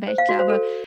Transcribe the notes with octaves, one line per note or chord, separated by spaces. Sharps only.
C5
F5
F#4
C5
A4